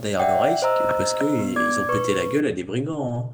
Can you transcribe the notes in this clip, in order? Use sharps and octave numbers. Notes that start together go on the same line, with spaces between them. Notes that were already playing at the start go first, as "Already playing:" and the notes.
D5 E5 F#5 G5
C5 D#5 A#5 E6
B3
D5 D6 G#6
B4 C#6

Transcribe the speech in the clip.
derrière l'oreille parce que ils ont pété la gueule à des brigands.